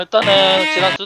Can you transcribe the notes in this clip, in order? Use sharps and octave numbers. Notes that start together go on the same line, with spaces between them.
A#2 F3
C#4 A4
D#4
C#3 E4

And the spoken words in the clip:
일단은 지난 두